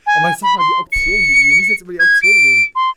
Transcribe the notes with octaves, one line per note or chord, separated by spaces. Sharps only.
G#5
B5
C6
C#7
G#6
D7
C6